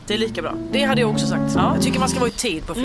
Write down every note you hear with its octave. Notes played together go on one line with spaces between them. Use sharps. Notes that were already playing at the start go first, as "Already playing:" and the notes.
A#2
A#2
E4
A3
D3
C#4
C#4
F2
G3
G3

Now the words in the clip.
Det är lika bra. Det hade jag också sagt. Ja. Jag tycker man ska vara i tid på Mm.